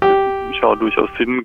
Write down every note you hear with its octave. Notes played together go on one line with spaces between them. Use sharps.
G4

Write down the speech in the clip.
ist ja durchaus Sinn